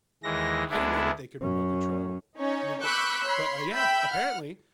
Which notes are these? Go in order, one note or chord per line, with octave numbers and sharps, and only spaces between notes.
D#2 E3 G#3 A#6
D2 G#3 B3 D4 E4
F#2 C#4
C#4 D#4 C#5
B5 C#6 D6 E6 F#6 G6
C#5 B5 C6
E5 G5 B5 E6 G6
F#5 F6